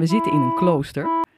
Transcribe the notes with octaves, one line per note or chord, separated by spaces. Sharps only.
E4
E4